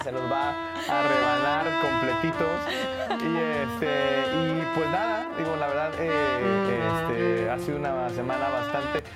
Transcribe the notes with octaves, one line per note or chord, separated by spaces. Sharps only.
E4
D4
E4
D4
C4
A#3
C4
E4
D4
D4
G3
E3
F3
F3
D4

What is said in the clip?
se los va a rebanar completitos. Y, este, y pues nada, digo, la verdad, eh, este, ha sido una semana bastante.